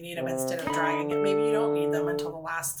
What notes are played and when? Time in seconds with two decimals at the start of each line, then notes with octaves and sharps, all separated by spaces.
0.17 C3
0.67 D3 D#4 B5
1.11 A4